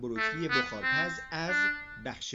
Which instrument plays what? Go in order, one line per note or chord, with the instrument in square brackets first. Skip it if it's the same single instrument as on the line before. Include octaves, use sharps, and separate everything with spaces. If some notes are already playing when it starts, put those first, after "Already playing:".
[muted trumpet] A3
B3
C4
D4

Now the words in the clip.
بروکلی بخارپز از بخش